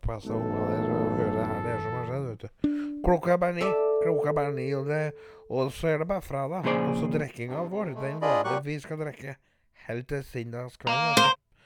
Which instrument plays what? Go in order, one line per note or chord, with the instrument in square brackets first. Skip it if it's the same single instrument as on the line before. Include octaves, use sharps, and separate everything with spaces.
[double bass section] F#1 E3 [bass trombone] B1 [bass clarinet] A3 [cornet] A4
[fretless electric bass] D4
[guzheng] A4 D5 E5
[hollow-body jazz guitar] F2 A#2 C#3 G#4 C5 D5
[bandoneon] G2 C3
C3
G#3 A3
D4 F4 G#4 D5 D#5 B5
A#2 F#3 G3 G4 C#6 F#6
[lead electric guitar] F5 A#5
[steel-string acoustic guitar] C5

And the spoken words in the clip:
på disse unga der og høre her det er som har skjedd, vet du. Klokka er bare ni. Klokka er bare ni, og, det, og så er det bare fredag. Og så drikkinga vår, den var, vi skal drikke helt til søndagskvelden, vet du.